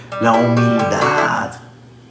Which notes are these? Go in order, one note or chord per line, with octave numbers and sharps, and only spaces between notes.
G3
G3 E4
G3 F#4
D3 G4
D3 F#4
E4